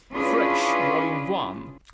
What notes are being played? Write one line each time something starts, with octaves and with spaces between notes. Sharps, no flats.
C#4 D4 E4 F4 G#4 B4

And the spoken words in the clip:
Fresh, Volume 1.